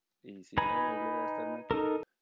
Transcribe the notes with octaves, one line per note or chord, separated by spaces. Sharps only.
D#4 B4 G#5 A#5 B5
D#4 A4 A#4